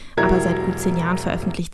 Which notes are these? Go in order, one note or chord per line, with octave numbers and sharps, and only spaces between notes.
E1 F#3 E4 G4 A#4 G#6